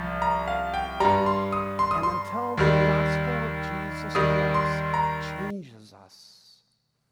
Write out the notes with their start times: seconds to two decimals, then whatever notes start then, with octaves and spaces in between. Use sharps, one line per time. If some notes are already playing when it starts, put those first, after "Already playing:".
Already playing: C2 F3
0.22 A#5
0.48 F5
0.74 G5
1.00 G2 G3 A#5
1.26 C6
1.52 D#6
1.79 C6
1.91 D#6
2.03 C6
2.58 D#2 D#3 G3
4.15 D#2 D#3 G3 D#6
4.54 C6
4.94 A#5